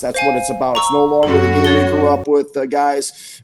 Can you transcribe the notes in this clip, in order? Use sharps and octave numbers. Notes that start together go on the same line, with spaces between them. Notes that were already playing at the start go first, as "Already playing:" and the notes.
C5 F5 G#5
A#5 C#6 E6
F#2 F#4 A4
C#5 A6 G7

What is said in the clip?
That's what it's about. It's no longer the game we grew up with, uh, guys.